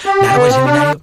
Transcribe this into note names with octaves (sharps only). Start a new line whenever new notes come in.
G4
B3
C4
D4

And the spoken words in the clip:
largo el seminario.